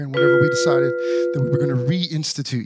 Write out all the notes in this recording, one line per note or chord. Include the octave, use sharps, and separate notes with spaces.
F4 B4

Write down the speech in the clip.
and whatever we decided that we were going to reinstitute.